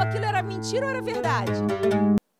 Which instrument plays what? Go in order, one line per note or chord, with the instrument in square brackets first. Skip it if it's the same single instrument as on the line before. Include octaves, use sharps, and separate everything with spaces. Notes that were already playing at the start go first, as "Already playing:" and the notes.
Already playing: [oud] A2 A3
B3
A#2 A#3
G#2 G#3
G2 G3
A3
G#2 G#3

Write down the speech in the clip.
Aquilo era mentira ou era verdade?